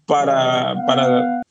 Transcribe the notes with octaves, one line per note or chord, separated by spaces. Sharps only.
C#3 E3 G3 D#5
B3 F5 F#5